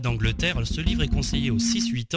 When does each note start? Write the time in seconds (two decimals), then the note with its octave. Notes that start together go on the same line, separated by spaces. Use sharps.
0.09 B3
0.24 C4
0.39 B3
0.55 C4
0.71 B3
0.86 A#3
1.02 B3
1.12 A#3
1.18 B3
1.33 A#3